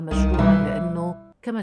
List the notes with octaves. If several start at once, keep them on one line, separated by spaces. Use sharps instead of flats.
C2 D#3
D#3
B2 E3 G3